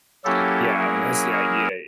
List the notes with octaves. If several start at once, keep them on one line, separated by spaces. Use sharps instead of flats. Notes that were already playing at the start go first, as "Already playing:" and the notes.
F#3 A#3 C#4 E4 G4 A4
G#4 A#4
G#4 A#4